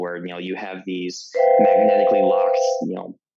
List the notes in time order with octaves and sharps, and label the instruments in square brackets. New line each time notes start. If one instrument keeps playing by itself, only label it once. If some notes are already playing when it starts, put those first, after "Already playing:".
[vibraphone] B4 C5 E5 F5 G5